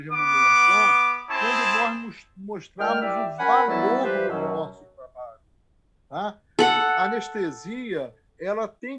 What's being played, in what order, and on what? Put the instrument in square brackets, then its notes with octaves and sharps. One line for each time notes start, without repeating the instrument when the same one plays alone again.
[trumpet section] B3 D6
C4 E4 G#4 C5 A5
[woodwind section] A#2 D3 G#3 G5 F6
E4 G4 D5 E5
C#4 F#4 A#4 F#5 G#5 B5
E3 F#3 G3 B3 E4 A4
E3 F3 G3 G4 B4 C5
F#2 B2 F#3
[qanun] A4 F#5